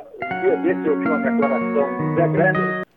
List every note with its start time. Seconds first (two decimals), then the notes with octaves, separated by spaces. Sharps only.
0.22 F5
0.31 F#3 F#5
0.49 C#4
0.69 F#3
0.87 C#4
1.05 A#3 F5
1.25 A#3
1.42 A#3 C#5
1.61 F#3
1.80 B3
1.99 D#3
2.18 D#3
2.37 F#3
2.55 F#3 D#5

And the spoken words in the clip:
um dia desse eu vi uma declaração do Zé Gregory,